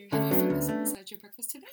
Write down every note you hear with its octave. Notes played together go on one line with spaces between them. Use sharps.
D3 A3 C#4
F#3 B3 D4
D2
A3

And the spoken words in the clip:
you- Have you photosynthesized your breakfast today?